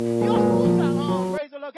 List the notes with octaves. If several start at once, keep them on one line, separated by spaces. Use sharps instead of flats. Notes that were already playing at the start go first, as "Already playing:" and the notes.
Already playing: A#2
G#3 B3
G#3 B3
F#3
F3
F#3